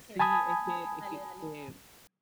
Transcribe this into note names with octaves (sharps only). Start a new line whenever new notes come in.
G#5 A5 B5 D#6 G#6